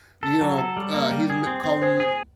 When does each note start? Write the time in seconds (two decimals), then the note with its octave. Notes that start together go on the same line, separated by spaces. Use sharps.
0.23 A4
0.41 F#3
0.58 A4
0.77 G3
0.94 A#3
1.11 G3
1.30 G#4
1.47 C4
1.64 C4
1.82 G#4 C5
2.00 G#4